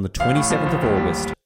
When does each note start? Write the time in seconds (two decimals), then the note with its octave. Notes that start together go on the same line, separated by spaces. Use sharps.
0.20 A1 F5
0.35 A2
0.50 F3
0.66 A1
0.82 D#2
0.97 G3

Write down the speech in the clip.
the 27th of August,